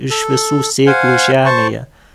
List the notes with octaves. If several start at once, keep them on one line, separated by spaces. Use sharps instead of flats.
A4
C5 F5 F#5 G#5
C5 A5 C#6